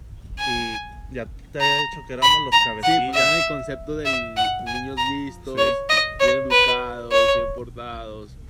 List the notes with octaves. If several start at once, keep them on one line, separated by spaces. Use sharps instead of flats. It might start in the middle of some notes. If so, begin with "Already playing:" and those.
G#5
A#5
B5
A#5
F#5
E5
E5
F#5
G#5
A#5
C#5
D#5
C#5
B4
C#5